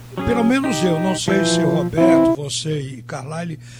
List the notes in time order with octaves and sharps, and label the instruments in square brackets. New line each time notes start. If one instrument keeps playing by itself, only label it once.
[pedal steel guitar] F#3 C#4 G#4
D#4 G4
[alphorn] E3 [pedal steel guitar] F3 E6 G6
[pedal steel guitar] E3 C4 [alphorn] E4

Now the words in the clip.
pelo menos eu, não sei se o Roberto, você e Carlyle